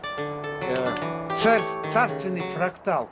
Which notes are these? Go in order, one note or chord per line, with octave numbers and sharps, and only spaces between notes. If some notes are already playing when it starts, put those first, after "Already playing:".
D5
D3
A4
F#3
D4
E3
G4
A3
C#5
D#3
C#3
F#3